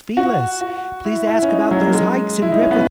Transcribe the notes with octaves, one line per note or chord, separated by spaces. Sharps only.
F#4
F#4
E4
E4
C#4
D#4
F#3
A#3
G#3
E4
D#4
C#4
B3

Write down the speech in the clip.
Feliz, please ask about those hikes in Griffith